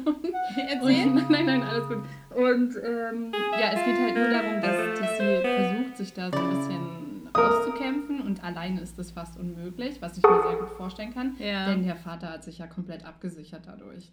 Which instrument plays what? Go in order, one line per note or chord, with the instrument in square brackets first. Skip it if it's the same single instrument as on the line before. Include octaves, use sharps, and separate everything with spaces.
[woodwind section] F#5
C#3
[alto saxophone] G#4
E5
F4
A#3
E4
F3
A3
E5
C5
B3
[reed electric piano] C#3 [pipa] E4 D5
[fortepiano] A#4 D#6
[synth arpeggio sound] G#4 A4 F#5 A5 C#6 D#6